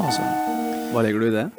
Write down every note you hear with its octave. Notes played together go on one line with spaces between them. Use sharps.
A5
D#4 F#5
A#3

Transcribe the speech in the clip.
Altså. Hva legger du i det?